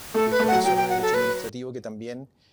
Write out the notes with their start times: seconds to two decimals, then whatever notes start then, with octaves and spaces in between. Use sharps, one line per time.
0.14 A3 A4
0.31 B4
0.39 A3
0.48 F#3 F#5
0.64 F#3 G5
0.77 G5
0.89 F#5
1.02 A4
1.14 B4